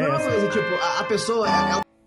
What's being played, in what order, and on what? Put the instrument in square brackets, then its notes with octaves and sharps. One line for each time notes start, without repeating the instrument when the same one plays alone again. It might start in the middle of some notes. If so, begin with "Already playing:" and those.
[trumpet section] D4 C5 [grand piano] D#4 D5 D#7
[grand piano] F#6
[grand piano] E2 G3 C#4 [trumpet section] F#4 D5 [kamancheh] A5